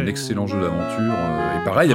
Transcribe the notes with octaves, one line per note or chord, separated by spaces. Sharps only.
C#3
C3
A#2
G#2 C#4
G#2
A#2 E5
A#2 F4
F2 G#4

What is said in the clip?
un excellent jeu d'aventure. euh, et pareil, Ouais.